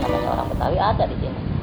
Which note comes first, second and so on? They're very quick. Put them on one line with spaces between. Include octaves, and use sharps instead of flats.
D#4 B4 D5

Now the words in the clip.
namanya orang Betawi ada di sini.